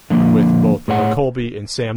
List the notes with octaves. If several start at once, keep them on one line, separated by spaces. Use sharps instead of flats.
D3 F3 A#3
A2 G#4 C#5 F#5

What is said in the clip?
with both uh, Colby and Sam.